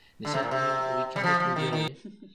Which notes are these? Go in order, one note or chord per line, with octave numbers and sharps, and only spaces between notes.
D3
C3
A#2
C3
G3
F3
F3
D#3
D#3